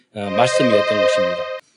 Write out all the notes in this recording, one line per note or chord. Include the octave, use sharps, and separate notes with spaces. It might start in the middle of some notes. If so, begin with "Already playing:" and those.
C5 D#5